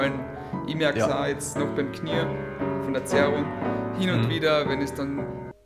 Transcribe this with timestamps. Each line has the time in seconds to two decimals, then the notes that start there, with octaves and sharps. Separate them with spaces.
0.01 E1 D2 C#3 C#5
0.18 E5
0.36 F#5
0.53 F#1 F#2 E3 B5
1.05 E1 D2 D3
1.56 A2 F#3 C#4 E4 C#5
2.07 C#2 C#3 G3 D4
2.59 F#2 C#3 G3
3.11 A1 G2 F#3 B3 C#5
3.61 A1 A2 F#3 B3 D4
4.14 D2 C#3 G3
4.66 E2 B2 G3 D4
5.17 C#2 B2 F#3 D5